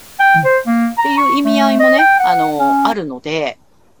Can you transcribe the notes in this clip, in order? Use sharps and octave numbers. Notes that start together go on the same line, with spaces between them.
G5
C5
A#3
A#5
C#6
A3
D#5
G5
F#5
C#4